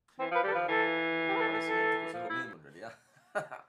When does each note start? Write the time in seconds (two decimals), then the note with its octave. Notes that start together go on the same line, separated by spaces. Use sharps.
0.19 E3 C4
0.31 F3 B4
0.44 G3 A4
0.52 B4
0.55 F3
0.68 E3 A4
1.29 G4
1.36 B4
1.40 A4
1.53 A4
1.65 A4
2.13 F3
2.30 E4